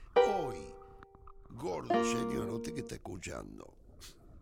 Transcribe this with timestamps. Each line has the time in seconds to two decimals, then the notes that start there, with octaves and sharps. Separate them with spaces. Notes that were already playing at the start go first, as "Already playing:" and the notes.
0.16 G4 A#4 B4 G5
1.90 A#3 F4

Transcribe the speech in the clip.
hoy, gordo señor, usted que está escuchando,